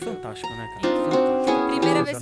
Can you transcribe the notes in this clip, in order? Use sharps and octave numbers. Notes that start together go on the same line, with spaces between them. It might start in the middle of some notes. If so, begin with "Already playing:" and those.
F#4
A#5
C4 D4 D#4 F4
C4 F#4
B3 C#4 E4 G#4
E3 G4 G#4